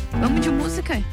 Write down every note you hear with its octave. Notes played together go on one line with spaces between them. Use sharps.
D#2
E3